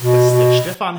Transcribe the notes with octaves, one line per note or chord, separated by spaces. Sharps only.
B2
B2